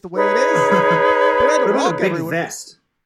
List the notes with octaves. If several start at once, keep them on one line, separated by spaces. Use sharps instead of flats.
D#4 G#4 B4 C#5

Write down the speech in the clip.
the way it is. but I had to What about a walk big everywhere. vest?